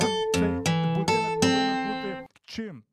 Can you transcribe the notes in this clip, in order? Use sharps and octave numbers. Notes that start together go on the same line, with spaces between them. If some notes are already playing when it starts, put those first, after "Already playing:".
A4
F2
E3
A4
C4